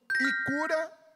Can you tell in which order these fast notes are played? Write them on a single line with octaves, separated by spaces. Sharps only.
G6 A#6 B6 F6